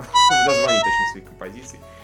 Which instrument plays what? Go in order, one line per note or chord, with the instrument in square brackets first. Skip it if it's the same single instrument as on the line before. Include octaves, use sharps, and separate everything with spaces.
[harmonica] B5
F#5
C#5
E5
A#5